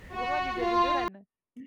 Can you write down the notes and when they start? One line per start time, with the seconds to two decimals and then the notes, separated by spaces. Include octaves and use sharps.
0.14 F#4
0.61 F4